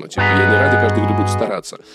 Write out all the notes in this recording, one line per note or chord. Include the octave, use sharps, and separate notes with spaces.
G2 B3 F#4 G#4 B4 D#5 A#5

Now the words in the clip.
Ну, типа, я не ради каждой игры буду стараться.